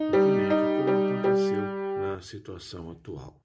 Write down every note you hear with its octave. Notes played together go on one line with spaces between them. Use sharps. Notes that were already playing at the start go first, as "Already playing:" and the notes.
Already playing: D#4
G3
D#4
G3
G3